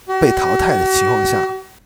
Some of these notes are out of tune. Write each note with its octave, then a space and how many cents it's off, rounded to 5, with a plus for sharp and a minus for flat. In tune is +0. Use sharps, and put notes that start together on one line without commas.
F#4 +45